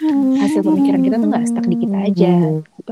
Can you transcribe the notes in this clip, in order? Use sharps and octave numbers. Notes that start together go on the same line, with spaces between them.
D#4
C#4
C4
C#4
D#4
D#4
C#4
C4
A#3
G#3
A#3
G3
F3
D#3